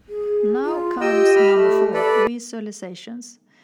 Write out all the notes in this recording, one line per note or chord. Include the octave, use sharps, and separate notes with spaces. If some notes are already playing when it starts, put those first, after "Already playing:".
G#4
F4
G4 D#5 G5 E6
B5 F6
A3
A4 B4 D5